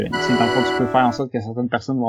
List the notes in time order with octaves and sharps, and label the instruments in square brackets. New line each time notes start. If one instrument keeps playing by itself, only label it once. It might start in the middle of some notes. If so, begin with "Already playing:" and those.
[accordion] E2 B5 F#6 [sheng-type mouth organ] D4 E4 [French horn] F#4